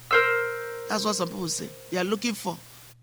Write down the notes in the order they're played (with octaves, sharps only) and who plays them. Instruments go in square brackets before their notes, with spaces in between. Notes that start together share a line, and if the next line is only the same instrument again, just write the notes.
[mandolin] A#4 C5 E6